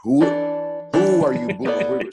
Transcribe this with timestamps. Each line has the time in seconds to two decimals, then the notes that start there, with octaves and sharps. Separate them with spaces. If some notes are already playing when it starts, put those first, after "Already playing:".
0.21 E3 D4 A4 D5
0.94 E3 D4 A4 D5
1.66 B3 E4 A4 D5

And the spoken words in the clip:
Who who are you, Boomer?" Who are you?